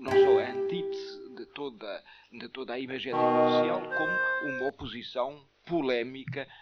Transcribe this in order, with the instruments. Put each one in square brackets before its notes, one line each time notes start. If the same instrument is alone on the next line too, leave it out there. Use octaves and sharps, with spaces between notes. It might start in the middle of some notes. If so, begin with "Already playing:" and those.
[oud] E4 G4
[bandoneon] B2 D#3
C5